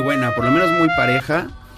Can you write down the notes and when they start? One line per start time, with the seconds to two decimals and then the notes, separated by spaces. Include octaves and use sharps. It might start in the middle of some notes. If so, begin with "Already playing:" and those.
Already playing: D#5
0.40 E5
0.88 F5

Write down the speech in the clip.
buena, por lo menos muy pareja.